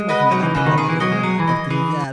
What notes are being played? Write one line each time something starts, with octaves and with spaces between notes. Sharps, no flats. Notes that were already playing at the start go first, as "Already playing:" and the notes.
Already playing: G#3
F#4 B4 D#5
F#3 D#4
E3
C#3 F#4 B4 D#5
D#3
D#3 G#4
E3
F#3 D#5 G#5
G#3
F#3 G#4
E3
D#5 G#5
E3 G#4